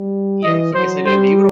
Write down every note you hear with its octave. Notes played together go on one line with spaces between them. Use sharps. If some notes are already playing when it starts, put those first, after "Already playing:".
Already playing: G3
E3 D#5
F#3 C5
G3 C5